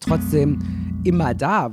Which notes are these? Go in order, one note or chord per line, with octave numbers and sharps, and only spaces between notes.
B1 F2 G#3 B3